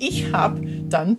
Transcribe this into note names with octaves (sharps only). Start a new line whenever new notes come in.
G#1 F#2 D#3 A#3